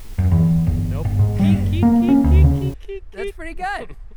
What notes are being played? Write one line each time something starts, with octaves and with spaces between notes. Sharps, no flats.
F#2
E2
G1
G1
G#2
G3
F#1
A#3
C#4
D2
C#3